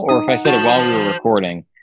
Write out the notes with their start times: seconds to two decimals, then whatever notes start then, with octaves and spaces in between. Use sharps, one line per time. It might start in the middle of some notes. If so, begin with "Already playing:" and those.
0.09 D#4 D#6
0.28 F#5
0.45 F#4 C5 A5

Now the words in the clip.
or if I said it while we were recording,